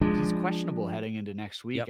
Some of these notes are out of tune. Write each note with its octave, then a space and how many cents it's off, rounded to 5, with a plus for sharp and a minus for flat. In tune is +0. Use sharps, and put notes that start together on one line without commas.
F3 +0 G#3 -5 D4 +0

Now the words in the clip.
He's questionable heading into next week Yep.